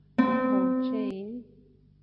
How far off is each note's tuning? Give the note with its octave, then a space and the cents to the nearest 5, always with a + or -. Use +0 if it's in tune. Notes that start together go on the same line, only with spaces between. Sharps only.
C4 -25